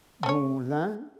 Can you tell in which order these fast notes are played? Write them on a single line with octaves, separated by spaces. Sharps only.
A3 C#4 C#5